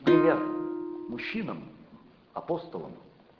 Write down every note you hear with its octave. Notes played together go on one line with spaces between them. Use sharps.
D#4 F4